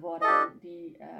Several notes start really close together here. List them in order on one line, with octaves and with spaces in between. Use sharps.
D#5 A4 G4 D4